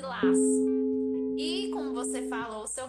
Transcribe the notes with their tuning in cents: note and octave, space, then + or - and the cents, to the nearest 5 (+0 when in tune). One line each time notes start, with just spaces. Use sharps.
C4 +0 G#4 +35